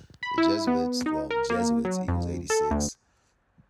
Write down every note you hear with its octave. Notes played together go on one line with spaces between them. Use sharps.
B5
E4
B3
D#4
A#4
A#3
F#3
F2
A4
D2